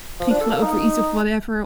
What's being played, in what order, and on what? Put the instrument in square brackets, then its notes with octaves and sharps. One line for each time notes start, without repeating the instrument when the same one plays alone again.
[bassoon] F3
D4
A4
A#3
D#4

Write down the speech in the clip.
giechelen over iets of whatever.